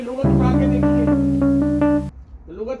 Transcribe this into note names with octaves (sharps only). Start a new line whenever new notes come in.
D2 C#3 G3 E4
D4
D4
D4
C#4
C#4
D4
D4